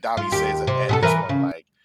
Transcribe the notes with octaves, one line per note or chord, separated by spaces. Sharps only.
F4
D#2 G4
C3
B2 G#4 A4
E3 A#4 B4
C#3